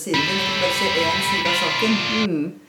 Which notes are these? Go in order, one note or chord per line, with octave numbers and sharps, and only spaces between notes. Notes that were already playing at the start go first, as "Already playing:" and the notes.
G3 A4 B5
D4 F4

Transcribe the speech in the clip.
siden din. Jeg kunne bare se én side av saken. Mm.